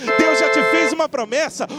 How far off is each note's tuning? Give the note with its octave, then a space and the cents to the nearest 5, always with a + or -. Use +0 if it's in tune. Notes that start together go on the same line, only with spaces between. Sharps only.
A4 +0 C5 +0 E5 +0